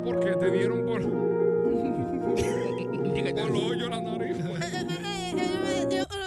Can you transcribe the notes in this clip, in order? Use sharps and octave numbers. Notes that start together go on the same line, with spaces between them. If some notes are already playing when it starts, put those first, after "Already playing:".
Already playing: A#2 F3 D#5
C#5
B2 F#3 A#4
A#2 F3 G#4
A#4
G#4
A#4
G#4
A#2 F3 F4
D#4
F4
A#4
B2 F#3 G#4
A#4
B4
A#4
C#3 F3 A#4
G#4
A#4
G#4
A#2 F3 F#4
F4
A#2 F#3
A#2 F3
A#2 F#3 D#4
C#4